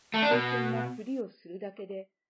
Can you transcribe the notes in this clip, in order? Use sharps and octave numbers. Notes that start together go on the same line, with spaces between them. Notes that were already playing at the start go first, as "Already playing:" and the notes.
A3
D4
B2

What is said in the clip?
経験なふりをするだけで